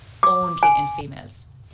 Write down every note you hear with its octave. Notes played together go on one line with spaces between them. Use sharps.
D6
G#5